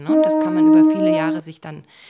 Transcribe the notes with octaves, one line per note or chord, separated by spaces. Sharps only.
D#4